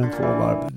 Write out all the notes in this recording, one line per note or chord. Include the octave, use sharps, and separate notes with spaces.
D3
A#2
E3